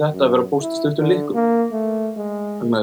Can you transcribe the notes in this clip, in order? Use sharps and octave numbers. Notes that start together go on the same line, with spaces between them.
F#2
E4
D3
A#3
A3
G#3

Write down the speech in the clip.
þetta að vera að posta stundum líkum þannig að